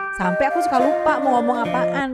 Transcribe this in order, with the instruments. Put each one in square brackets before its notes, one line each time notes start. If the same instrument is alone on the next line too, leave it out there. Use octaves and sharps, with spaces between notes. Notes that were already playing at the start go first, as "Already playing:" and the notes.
Already playing: [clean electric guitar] G4
[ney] D#5
F5
F5
[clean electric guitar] F4 [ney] D#5
[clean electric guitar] D4
[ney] D5
C5
[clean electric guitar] D4 [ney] D5
[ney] F5
[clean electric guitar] F3 [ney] D#5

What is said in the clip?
Sampai aku suka lupa mau ngomong apaan.